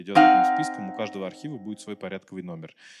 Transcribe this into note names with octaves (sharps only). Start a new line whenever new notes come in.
C4 D#4 F5 F#5